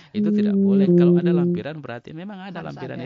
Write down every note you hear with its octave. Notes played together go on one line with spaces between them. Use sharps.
G#3
G3
F3
F3